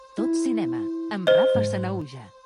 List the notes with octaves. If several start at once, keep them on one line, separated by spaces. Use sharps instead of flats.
E4
C5 D#5
G#2